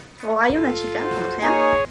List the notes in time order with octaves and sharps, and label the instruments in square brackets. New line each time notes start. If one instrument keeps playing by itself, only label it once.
[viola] F4 A4
[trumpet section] F#4 C5
[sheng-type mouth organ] A#3 D#4 G#5 [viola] G#4 [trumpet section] C#5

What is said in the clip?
o hay una chica, como sea,